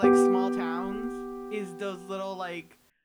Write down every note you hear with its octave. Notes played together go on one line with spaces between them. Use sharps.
B3 G4